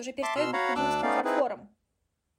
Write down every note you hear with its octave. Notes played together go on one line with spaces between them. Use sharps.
E5 A5 C6 D6
B2 C6 E6 F6
F#4 C#5 F5 F#5 A#5 B5
D2 D4 D6 E6 F#6
A3 B3 C#4 D#4 D5 F5
C4 D#4 E4 G#4 B4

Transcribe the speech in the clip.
уже перестает быть кудиновским фарфором.